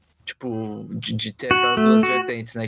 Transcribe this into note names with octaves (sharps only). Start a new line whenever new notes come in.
F#4
A3
F#4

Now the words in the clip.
Tipo, de, de ter aquelas duas vertentes, né?